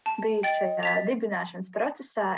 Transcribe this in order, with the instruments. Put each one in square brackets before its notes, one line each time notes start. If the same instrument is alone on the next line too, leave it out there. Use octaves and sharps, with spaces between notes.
[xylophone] A5
[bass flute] D#5 [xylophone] G5 A6
[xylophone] A6 B6 F7